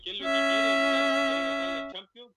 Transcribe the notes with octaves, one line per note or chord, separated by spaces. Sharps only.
C#4 E5